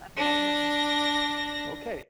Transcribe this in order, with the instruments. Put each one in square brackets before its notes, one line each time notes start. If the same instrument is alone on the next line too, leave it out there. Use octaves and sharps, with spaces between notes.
[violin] D4 A#6